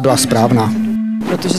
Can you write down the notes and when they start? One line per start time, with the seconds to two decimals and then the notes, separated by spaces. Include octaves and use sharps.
0.08 D4
0.18 C4
0.28 A#3
0.38 A3
0.48 G3
0.58 A3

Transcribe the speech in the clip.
byla správná. Protože